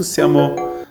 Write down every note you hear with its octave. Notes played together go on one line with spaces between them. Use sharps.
F4 C#5
B4 D5
G#4 F#5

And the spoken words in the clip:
Siamo